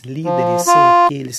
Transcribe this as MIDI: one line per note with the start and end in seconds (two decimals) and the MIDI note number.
0.25 0.61 53
0.67 1.07 65